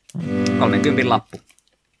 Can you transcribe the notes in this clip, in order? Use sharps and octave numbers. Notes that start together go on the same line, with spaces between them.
G2 A#2 B3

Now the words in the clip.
Hmm. 30 lappu.